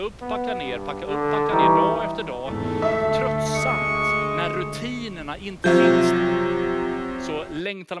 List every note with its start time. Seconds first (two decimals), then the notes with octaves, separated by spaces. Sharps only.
0.21 B3
0.63 G2
1.07 D3
1.51 E3 G3 D#4 C#5
2.46 E2 G#2 D#3 A3 A4
2.82 D2 D3 E5
3.55 G#3 C#6
5.64 C3 F3 F#3 E5 G6